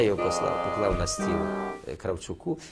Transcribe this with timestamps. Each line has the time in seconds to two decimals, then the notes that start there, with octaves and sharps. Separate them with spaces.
0.18 F2 G#3 F4 D5 D#5
1.19 B1 F#2 G3 G4